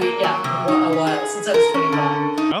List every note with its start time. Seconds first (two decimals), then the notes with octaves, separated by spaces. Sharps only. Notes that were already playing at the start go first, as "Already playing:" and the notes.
0.01 A#3
0.23 F#3
0.44 C3
0.68 D#4
0.93 B4
1.07 G#4
1.54 A#4
1.74 C#4
1.92 D3
2.38 D#4